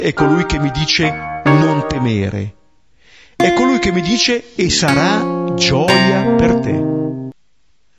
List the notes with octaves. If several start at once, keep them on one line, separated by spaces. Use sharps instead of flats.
D#4 G4 F6
D#2 C#7
D4 D#4 G4 A#4 C#5
F4
D2
F3 C#4
C3 A#5
A#3
D#3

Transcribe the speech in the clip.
è colui che mi dice non temere, è colui che mi dice e sarà gioia per te.